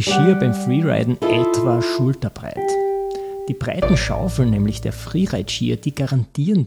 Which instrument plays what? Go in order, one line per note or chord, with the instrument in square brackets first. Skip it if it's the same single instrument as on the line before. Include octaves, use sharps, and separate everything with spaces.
[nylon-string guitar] G3 G4 D5 F#5
E4 F4 A4 D#5 E5
[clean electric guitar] G4
[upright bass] A1 [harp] D5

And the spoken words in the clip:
Skier beim Freeriden etwa schulterbreit. Die breiten Schaufeln, nämlich der Freeride-Skier, die garantieren